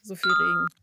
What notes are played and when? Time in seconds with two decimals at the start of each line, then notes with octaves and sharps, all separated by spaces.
0.23 F6
0.30 D#6